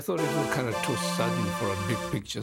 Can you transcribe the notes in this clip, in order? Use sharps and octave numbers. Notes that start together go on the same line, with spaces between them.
A3 E4 G4 B4
F3 C5 D5 A5 D6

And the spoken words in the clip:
thought it was kind of too sudden for a big picture,